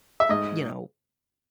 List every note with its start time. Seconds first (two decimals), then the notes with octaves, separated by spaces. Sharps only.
0.20 E5
0.29 G#2 D#5